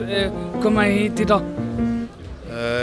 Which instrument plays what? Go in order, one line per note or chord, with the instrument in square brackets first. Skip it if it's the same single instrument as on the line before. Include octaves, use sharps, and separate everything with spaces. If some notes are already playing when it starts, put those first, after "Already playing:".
Already playing: [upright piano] A#2
G#3
F3
B3
A#2
A#3
F3
D4
A#2
A#3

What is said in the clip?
eh, komma hit idag? Eh,